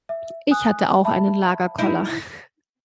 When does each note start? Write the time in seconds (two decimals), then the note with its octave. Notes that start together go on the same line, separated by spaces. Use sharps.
0.09 E5
0.51 G#5 D#6 F#6
1.05 E5 A5 B5
1.78 D#4 E4